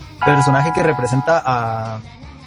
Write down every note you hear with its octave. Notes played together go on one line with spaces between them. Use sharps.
F#5 G#5 B5 F6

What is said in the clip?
personaje que representa a,